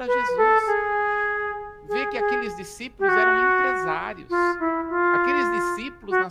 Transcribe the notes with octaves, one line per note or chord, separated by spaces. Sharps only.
B4
A4
G#4
G#4
G#4
G4
F#4
F4
E4
F4
F#4